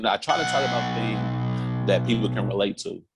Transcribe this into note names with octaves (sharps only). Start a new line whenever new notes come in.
B1 F#5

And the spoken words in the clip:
know, I try to talk about things that people can relate to.